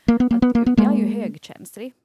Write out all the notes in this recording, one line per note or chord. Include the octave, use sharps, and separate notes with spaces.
A#3
B3
A#3
B3
A#3
B3
G#3 A#3